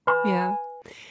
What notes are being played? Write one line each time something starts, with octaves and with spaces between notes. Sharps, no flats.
B4 G#5 B5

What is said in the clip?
Ja.